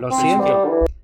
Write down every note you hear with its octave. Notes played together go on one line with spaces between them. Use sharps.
C4
G3
D3
E3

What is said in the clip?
Lo siento. que-